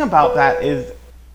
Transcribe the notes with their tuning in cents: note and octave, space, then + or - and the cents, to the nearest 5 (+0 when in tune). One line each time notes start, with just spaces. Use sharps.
B4 +0